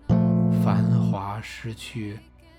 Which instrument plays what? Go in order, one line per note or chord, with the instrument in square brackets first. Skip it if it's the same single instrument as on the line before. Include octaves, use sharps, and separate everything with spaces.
[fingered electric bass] A#2 F3 A3